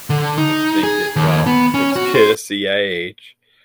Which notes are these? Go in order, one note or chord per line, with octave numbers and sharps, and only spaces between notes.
D3
D#4
G#4
D#2
B3
C#4
F#4
C5